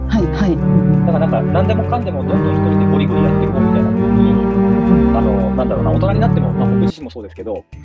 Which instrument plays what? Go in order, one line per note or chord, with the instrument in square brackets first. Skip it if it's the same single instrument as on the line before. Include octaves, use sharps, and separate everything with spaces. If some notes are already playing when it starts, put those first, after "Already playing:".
Already playing: [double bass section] C2 C3
D#3
A#1 A2 D3 F#3
F#1 F#2
G1 G2 D#3 G3
A1 G2 D#3 G3
F#3 A3
A#1 A2 G3 A#3
C2 C3
A1 A2 D#3
D3 F#3
C2 A#2 G3 A#3